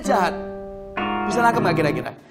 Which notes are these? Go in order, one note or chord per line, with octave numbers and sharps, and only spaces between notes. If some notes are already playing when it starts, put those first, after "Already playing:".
G3 G4
G#2 D#4 F4 F#4 A#4
E3 E4
B2 D#3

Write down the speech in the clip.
jahat. Bisa nangkep nggak kira-kira?